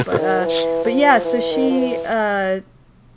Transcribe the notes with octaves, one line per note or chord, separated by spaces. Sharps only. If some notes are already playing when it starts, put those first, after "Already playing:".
D#3
F3
E3
F3
E3
D#3
F3
E3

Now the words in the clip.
But uh, but yeah. So she uh,